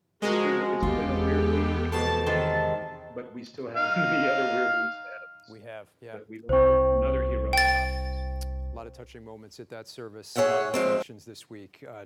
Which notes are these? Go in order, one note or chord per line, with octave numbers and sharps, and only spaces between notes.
F3 G#3 F#4 A#4 D#5 G#5 A#5
E2 B3 F4 G4 A4
F2 B2 A5
C3 D#3 G#3
D#4 F5
C2 C4 C5 C#6
G5 A6
G#4 C#5 E5 F#5 G5
F3 G#3 C4